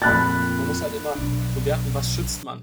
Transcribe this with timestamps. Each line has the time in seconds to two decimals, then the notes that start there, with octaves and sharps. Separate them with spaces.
0.02 F2 A#2 B5 F#6 A6
1.15 B1 D4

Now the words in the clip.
Ne? Man muss halt immer bewerten, was schützt man.